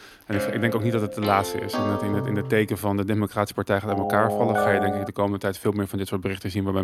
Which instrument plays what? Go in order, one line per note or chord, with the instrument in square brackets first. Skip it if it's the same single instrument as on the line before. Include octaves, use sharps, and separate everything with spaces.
[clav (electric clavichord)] G#2 C#3 [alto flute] C5
[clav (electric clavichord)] F3 C4 [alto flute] A4
[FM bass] B3 [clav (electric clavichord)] D#4 G4 C#5 [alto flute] A4
[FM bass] C3
[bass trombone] G#2 [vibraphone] F5 G5
[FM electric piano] D5 F#5